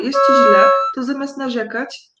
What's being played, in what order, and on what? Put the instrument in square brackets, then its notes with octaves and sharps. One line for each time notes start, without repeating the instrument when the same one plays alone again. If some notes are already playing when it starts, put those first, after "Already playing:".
[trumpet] C#5 [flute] E6